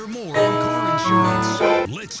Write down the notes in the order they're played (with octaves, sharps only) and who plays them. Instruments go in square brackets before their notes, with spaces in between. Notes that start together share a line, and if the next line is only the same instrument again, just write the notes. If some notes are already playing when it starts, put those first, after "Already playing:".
[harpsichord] B2 D#4 G#4 [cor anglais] E4 [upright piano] A#6
[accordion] A2 F#3 [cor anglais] C#5
[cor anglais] B3 [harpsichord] D4
[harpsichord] G#3 [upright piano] F4 B4 C5 [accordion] A4 G5